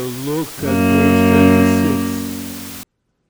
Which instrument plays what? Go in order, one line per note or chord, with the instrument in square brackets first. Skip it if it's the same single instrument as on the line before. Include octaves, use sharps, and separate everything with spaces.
[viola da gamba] F#2 A#3